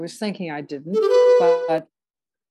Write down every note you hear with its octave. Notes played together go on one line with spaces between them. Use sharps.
A4
G4
B4